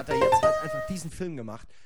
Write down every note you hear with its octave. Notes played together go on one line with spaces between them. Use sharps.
A#4
C5
A5
D#5